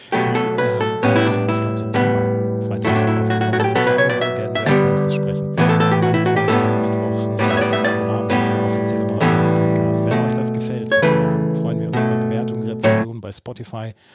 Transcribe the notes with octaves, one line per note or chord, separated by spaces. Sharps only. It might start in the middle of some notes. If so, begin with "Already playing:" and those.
B2 F#3 A3 G4
A4
B4
A4
A2 G3 B3 C#4
E4
D4
E4
A2 G3 B3
A2 F#3 A3 E4
D4
E4
F#4
F#4
F#4
A4
G4
B2 F#3 B3 A4
B4
C#5
D5
E5
E5
D3 G3 B3 D5
A2 E3 B3 B4
A4
A4
G4
F#4
E4
F#4
G4
A2 G3 B3 A4
A2 G3 B3 D5
E5
C#5
D5
E5
D5
A2 G3 B3 B4
A2 E3 G3 B3 A4
B2 A3
C#5
C#3 E3 A3 B4
B2 A3
A2 F#3 A3 C#5